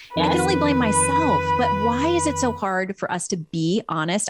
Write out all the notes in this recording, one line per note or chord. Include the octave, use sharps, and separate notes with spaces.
F2 D#3 B4